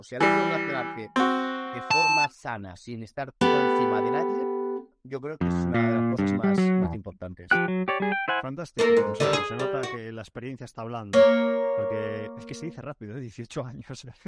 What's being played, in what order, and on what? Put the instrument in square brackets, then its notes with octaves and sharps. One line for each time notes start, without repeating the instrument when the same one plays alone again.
[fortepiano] E3 G3
C4 F#4
[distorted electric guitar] A5
[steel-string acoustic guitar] B3 G4 A4 B4
[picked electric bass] F2
A#2
G2
G3
F#3
E2
[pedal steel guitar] F3 F4 G4 G5 F#6
F#3
G4 C#5 D5
G3 G#4
G5
E4 C5 F#5 G#5
[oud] A#3 A4 A#4
G#2
D3 D#3 G3
G#4
G3
F#4
[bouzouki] A#3 A#4 C#5